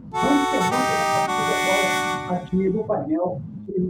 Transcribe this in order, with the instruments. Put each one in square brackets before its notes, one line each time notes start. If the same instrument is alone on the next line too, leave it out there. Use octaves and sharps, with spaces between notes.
[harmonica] F#4 A4
A4
D#4 G4
D4 F#4